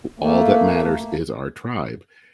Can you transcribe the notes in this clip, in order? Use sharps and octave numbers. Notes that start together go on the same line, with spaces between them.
A3 A#3